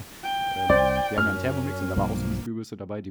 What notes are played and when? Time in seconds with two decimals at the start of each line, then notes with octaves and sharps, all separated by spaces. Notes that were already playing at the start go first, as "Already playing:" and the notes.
0.23 G5
0.69 C2 C5 D5
1.18 F#2 C#4 F6
1.96 B1 G2 F3 A#3